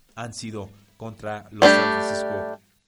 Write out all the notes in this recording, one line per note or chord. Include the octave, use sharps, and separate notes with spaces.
G3 A3 D4 G4